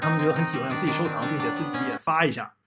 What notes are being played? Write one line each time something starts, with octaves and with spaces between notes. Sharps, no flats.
C4 D#4
C4
D#3 D#4
G3
D#3 D4
D#3 D4
C4
G3 D4
F#3 D4
B3
B2 C#4